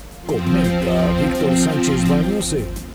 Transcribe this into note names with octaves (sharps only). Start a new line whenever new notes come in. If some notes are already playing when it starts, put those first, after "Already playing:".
F3 C4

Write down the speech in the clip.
Comenta a Víctor Sánchez Baños en